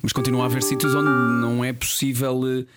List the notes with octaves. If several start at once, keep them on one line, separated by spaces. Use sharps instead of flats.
G4
D4
G4
G4 D6 F6
C#4 D6 F6